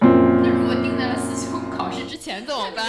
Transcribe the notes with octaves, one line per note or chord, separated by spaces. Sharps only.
F#2 A#2 F3 C4